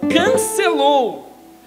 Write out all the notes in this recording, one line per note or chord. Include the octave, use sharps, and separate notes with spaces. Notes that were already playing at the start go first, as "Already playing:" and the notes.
D4
C5
D#5
C5
A4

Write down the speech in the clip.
cancelou